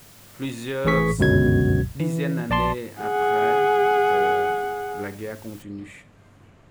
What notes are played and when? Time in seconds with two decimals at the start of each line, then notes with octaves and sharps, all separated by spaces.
0.85 A1 A2 E3 G#4 C#6 B6
1.19 G1 C#2 F#2 B2 F#3 G#6
2.00 E3
2.50 A#1 D5 A5 C6
3.00 G#4 F#5